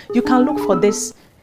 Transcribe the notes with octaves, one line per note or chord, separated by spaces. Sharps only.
G#4
D4
E6
D4
G#5
G#4 B5
B3 E6
A4